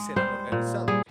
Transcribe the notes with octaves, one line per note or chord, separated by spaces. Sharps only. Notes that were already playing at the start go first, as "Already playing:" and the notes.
Already playing: G#3
G3 C5
A#2
G3 G#4